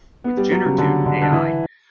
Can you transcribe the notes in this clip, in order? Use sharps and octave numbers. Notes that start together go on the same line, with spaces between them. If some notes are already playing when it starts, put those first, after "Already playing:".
B3
G3
F#3
C#3
D3
D3
D3
E3